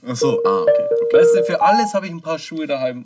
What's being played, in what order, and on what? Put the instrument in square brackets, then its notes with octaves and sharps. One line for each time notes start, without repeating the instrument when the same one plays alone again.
[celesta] A#4
A#4
D5
A#4
A#4
D5
G#5